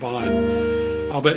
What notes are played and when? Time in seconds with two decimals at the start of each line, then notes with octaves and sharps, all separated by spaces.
0.19 D#2 G#2 A#4